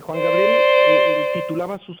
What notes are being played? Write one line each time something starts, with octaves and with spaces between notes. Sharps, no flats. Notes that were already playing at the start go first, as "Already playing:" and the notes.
C5 D5